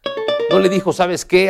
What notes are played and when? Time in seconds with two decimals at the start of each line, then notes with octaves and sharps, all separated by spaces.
0.06 C#5
0.17 A4
0.28 D5
0.40 A#4
0.51 D5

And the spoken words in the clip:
No le dijo, ¿sabes qué?